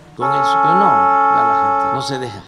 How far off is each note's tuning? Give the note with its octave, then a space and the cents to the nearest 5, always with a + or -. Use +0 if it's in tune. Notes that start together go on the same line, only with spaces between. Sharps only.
C#4 +0 A4 +0